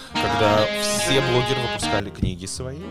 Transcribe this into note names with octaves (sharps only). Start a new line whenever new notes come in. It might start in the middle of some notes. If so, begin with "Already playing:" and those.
D#3 A#3
C#3
D#3
G#3
G#3
F3
D#3
F3
D#3 A#3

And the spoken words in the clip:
когда все блогеры выпускали книги свои.